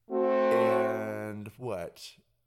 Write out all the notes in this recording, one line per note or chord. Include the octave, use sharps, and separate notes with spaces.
A3 C4 F#4